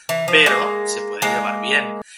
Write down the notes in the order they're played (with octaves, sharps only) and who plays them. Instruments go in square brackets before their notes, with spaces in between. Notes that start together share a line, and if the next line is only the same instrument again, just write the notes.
[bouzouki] E3
F3
G#3 A#3
G#3 A#3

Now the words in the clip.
Pero se puede llevar bien